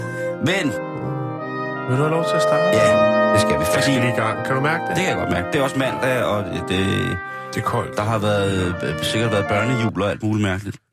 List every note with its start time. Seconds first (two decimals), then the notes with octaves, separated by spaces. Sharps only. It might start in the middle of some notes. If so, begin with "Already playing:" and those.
Already playing: F3 C4 D#4 C5
0.27 F4
0.63 D#3 G3 C4 D#4 C5
1.00 D5
1.37 C3 D#3 G3 D4 D#5
1.74 F5
2.10 D3 F3 A#3 D#5
2.84 A#2 A3 C4 D#4
3.57 A2 F3 C4 D#5
3.94 D#5
4.30 A#2 F3 C4 D#4 G5
5.05 F3 C4 D#4 F5
5.41 D#5
5.79 F3 A3 C4 D#4 A4
6.15 F4
6.51 C3 G3 A#3 D#4 G4
7.25 C3 G3 C4
7.98 D#3 A#3 D4 A4
8.35 A#4
8.72 D#3 A#3 D4 D5
9.46 A2 F3 A3 D4 F5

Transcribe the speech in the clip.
Men, Vil du have lov til at starte? ja, det skal vi. Jeg Fordi, skal lige i gang. Kan du mærke det? det kan jeg godt mærke. Det er også mandag, og det, det, er koldt. der har været, øh, sikkert været børnejul og alt muligt mærkeligt.